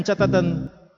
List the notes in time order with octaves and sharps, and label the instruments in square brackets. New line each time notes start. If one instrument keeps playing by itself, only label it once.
[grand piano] C2 C3 D#3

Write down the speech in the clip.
catatan